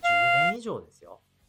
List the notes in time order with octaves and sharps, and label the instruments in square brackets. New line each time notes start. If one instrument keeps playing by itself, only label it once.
[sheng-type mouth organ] F5